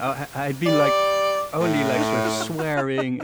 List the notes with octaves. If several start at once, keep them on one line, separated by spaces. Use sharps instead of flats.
G3 D5
A2